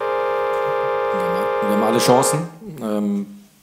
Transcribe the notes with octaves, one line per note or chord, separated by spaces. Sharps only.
G#4 A#4 C5 D5